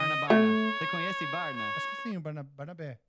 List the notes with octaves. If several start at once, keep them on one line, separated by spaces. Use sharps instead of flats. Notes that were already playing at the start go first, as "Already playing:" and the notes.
Already playing: D#5
A3 C#5
C#5